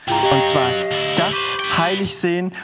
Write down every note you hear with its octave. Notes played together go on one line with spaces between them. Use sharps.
C#2 G#2 E4 F4 G#4 G5 A#5
F#3 C#4 G4 D#5 F5
D2 E4
B4 C5 C#6 D6 G6
B4 G5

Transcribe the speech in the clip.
Und zwar das heilig sehen